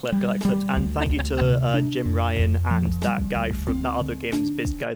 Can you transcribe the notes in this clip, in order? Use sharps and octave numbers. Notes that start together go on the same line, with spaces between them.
G3
G3
D2
D2
C3
D4
F2
F2
F3
G3
D2
C4
D3
D4